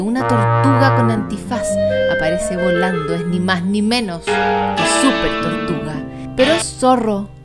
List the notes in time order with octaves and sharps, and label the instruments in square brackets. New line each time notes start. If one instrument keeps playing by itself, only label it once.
[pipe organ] A#2
[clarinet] D#5
D#5
C5
D#5
A3
C5
A4
G#4
G#4
[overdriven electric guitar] G2 [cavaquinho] G#4 A#4 F5
[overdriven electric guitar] A3 [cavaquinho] E4 D5 G#5
[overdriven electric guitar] G2 A3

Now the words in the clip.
Una tortuga con antifaz aparece volando. Es ni más ni menos que Super Tortuga. Pero Zorro,